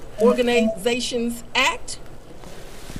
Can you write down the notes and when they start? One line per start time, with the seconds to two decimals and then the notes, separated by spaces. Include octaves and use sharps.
0.20 G#3
0.56 A3